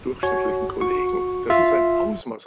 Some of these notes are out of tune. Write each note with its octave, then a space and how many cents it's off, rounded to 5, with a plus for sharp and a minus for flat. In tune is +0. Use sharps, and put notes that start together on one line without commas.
F#4 +15 C#5 +0 G#5 +45
F#4 -25 C#6 +0
F4 +0 E5 +0